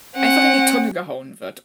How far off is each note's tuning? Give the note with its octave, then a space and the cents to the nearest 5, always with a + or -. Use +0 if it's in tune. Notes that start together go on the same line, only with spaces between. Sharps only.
C4 +45 F#5 +0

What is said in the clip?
einfach in die Tonne gehauen wird.